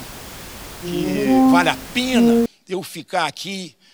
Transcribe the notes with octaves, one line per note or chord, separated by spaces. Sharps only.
F3
F3
F#3
G#3
C4
A#3